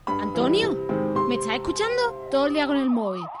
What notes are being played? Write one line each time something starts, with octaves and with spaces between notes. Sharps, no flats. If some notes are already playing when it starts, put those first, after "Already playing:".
G2 B5
E3 G3
C3
D#3 G#3 C4
C3 C6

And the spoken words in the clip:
Antonio, ¿me estás escuchando? Todo el día con el móvil.